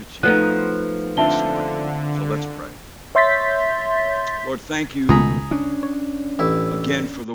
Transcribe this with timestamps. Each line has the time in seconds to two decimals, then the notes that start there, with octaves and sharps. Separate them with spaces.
0.23 F3 A3 B3 D#4 F#6
1.17 D3 C4 F4 C5 E5 A5 G7
3.15 C#5 E5 C6 G6 A6 B6
5.09 C#2 B2 D#3 A3 G#4 A#5 B5
5.51 C#4 D4
5.83 C#5
6.39 A1 E4